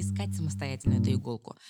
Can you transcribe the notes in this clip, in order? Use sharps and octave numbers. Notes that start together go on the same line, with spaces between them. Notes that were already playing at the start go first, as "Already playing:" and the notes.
Already playing: G2
G2 A#2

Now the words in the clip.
искать самостоятельно эту иголку.